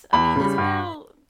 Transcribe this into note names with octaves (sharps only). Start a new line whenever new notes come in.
E2 B5
C#3 G3
G2